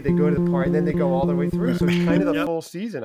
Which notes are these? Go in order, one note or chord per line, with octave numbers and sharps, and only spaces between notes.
F3
F3
F3
F3
F3
F3
F3
D4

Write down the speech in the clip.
They go to the park, and then they go all the way through. So it's kind of the yep. full season.